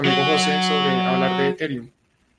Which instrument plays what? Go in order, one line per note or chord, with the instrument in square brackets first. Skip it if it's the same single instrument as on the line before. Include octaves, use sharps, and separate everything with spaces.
[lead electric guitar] F#3 F#4